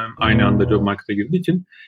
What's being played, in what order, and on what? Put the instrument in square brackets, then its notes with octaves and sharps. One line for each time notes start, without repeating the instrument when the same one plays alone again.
[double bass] E2 B2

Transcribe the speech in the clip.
aynı anda job market'a girdiği için